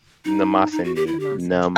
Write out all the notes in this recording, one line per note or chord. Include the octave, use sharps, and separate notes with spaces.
D#4
D#4
F#4
G4
E4
G4